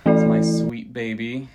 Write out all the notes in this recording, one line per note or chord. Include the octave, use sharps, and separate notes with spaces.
E3 A3 E4 A4 D5